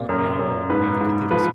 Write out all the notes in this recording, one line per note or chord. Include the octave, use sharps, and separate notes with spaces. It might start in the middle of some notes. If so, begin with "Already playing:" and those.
Already playing: A#2
F#2 A#4
F#2
G#2 B4
G#2
F3 B4